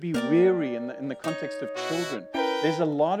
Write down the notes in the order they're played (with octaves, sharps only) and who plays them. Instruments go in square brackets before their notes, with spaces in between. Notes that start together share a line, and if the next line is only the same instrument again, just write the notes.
[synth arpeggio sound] A#3 B3 [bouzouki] A#4 D5 G5
[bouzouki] D#4 C#5
[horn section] B2 E4 F#4
[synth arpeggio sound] C#4 E4 [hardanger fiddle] A#4 B4 [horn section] G5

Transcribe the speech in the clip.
be weary in the, in the context of children. There's a lot